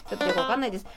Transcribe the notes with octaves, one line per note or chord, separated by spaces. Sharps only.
D4
B4
C4